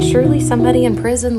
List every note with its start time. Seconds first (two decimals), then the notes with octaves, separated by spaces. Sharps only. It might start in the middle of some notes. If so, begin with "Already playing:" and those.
Already playing: C3 D#3 E4 F#4
0.24 B2 D#4 F4
0.60 E4 F#4